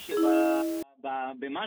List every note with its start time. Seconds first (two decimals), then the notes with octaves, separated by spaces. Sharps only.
0.11 G#4
0.17 E4
0.23 D#5